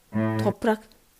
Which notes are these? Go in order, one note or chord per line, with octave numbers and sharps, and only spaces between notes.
A2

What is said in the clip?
Toprak